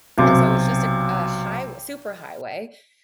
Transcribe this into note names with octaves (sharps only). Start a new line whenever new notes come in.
B1 C3